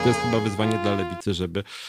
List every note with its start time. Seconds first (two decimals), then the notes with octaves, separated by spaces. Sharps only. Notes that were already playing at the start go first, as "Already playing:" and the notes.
Already playing: F2 C#3 A#3 G#4
0.60 F4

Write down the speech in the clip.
To jest chyba wyzwanie dla lewicy, żeby